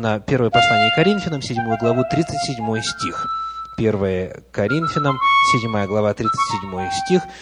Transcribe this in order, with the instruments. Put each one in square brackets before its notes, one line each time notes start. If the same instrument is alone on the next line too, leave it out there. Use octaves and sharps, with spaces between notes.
[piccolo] F5
G5
F5
E5
E5
F5
F5
G#5
G6
F6
E6
E6
F6
E6
E6
C6
C#6
E6
C#6
A#5
G5